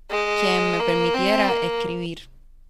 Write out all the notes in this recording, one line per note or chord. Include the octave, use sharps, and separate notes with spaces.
G#3
A#3
C4
A#3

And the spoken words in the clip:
que me permitiera escribir,